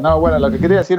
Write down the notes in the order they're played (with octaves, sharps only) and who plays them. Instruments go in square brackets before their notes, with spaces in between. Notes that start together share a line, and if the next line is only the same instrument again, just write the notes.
[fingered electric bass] E2
E2 B3
B3
E2 A3
B2 F#3